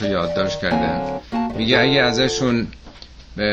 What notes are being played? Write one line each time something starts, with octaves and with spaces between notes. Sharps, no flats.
D5
D#3
D3 F#3 A#3 C4 C#5 G#5
A#3 F#4 G#5 A5
G2 A3
F4 G#4 A4 C5 D#5 F#5